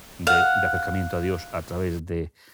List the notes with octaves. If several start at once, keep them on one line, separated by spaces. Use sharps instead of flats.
F5 F#5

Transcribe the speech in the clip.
de, de acercamiento a Dios a través de-